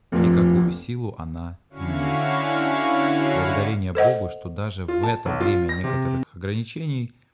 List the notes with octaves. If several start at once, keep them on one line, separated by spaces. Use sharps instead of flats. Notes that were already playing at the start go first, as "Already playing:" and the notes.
F1 D2 A#2 F3 A3 C4
D3 C#4 E4 F#4 F5 C#6
A4 C5 D#5 F#5
F4
A5
B1
F4
A#6
C3